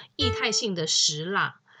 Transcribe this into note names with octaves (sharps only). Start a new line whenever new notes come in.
F#2 A4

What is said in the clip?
液态性的石蜡。